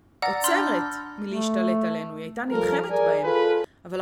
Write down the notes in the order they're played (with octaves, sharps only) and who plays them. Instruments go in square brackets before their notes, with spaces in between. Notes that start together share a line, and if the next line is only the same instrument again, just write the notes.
[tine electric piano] D5 A#5 A#6 [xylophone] F#5 [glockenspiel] E6 A6
[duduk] D4 [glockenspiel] B5 F6 G6 [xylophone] C6
[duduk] A3
[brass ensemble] F3 G3 A4 A#4
G#4 A#4 D5 G#5
F4 G#4 A4 B4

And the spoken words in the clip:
עוצרת מלהשתלט עלינו, היא הייתה נלחמת בהם, אבל